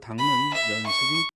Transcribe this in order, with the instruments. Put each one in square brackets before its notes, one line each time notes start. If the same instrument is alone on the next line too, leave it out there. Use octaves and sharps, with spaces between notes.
[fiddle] B5
E5
C#6